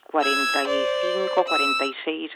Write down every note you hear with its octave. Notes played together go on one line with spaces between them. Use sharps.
E6 G#6
C5 D5
E6